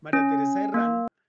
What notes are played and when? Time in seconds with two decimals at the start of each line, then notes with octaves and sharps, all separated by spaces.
0.13 C#4
0.74 A#3